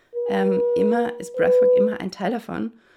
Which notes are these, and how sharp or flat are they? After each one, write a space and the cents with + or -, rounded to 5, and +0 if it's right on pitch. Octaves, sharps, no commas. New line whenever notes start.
B4 -45
B4 +15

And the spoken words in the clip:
ähm, immer, ist Breathwork immer ein Teil davon.